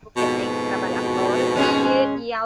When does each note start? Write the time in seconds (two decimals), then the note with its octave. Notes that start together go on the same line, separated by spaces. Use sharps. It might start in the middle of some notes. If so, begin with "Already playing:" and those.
0.17 F2 G#2 B2
1.56 G#3 C#4 G#4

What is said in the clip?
Porque tem que trabalhar fora, e, e a